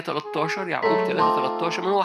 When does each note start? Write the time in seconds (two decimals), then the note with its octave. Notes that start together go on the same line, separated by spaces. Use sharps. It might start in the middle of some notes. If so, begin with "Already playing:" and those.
0.24 G#4
0.83 F#3 G#3 A3 A4 A#5 B6
1.19 A3 C4 D#4 F4 A5 C6 D6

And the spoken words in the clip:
13 يعقوب 3 13 من هو